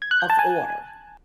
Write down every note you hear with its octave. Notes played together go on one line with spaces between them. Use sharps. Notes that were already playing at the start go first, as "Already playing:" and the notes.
G#6
F#6
G6
A5
G#5